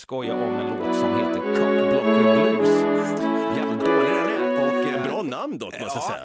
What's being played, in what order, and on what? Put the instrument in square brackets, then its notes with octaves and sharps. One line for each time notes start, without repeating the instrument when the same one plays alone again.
[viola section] F#3 B3 D4 F#4
F#3 B3 E4 B4 D5
G#3 C#4 F#4 C#5
A3 E4 G#4 C#5
E3 G#3 D4 G#4
A3 C#4 E4
C#4 E4 G#4 B4 D5
B3 F#4 C#5